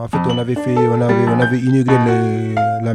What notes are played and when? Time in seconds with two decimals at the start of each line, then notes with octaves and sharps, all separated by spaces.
0.13 F2
0.29 F#7
0.56 D4
0.76 A4
1.09 G3
1.27 A#1
1.42 G6
1.88 B2
2.08 F#4
2.57 F5